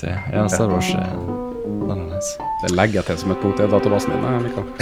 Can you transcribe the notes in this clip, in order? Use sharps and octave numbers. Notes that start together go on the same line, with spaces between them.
C7
F#3
F#3
F#3
F2
B3
A#4
G#2
G3
D5
A5
B3 C4 G4